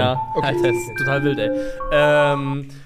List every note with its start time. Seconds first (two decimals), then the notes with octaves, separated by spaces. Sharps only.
0.15 A5
0.52 F4
0.65 D7
0.96 G6
1.16 D4
1.41 C5
1.80 C#6
2.02 A5
2.20 C#6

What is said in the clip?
Ja, Okay, Alter, ist total wild, ey. Ähm,